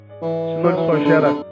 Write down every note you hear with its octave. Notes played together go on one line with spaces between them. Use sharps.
E3
F#3
E3
D3
D3
C3
D3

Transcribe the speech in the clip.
Senão Ele só gera